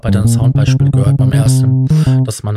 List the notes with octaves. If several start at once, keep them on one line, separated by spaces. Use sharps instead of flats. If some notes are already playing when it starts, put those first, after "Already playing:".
G2
A#2
C3
C#3
C3
C#3
C3
C#3
C3
C#3
C3
D#3
C3